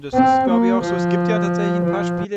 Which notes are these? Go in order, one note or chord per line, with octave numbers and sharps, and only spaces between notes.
C4
A#3
F3
F3